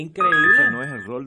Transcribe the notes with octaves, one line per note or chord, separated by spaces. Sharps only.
D#6
G#6
A6